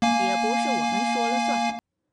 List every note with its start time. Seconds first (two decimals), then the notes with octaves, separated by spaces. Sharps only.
0.02 A#3 F5 G#5